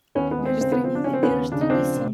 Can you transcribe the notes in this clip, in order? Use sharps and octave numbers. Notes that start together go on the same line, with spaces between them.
D#2 B3 C#4
B3
G#3
C4
C#3 C4
B3
F3 C4
D4
C#3 C#4
C4
B3 C#4
D#2
C#3 D4
D#4
F3 C4 D4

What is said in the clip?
Era estranhíssimo. era estranhíssimo.